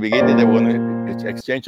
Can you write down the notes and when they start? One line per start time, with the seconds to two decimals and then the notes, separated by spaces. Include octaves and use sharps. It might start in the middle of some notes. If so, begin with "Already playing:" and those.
0.12 D5
0.20 A#2 G3 A#3 C5